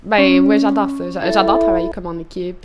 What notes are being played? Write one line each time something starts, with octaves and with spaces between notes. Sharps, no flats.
C#4
E4 A4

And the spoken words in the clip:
Ben ouais, j'adore ça. J'a- J'adore travailler comme en équipe.